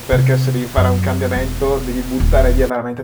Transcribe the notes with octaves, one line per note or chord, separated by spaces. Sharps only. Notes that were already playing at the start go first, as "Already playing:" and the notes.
C3
F#2
E1
D#1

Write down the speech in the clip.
perché se devi fare un cambiamento devi buttare via veramente